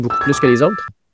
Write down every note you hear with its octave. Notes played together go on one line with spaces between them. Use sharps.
E6
G#6
D6
A6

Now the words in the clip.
beaucoup plus que les autres?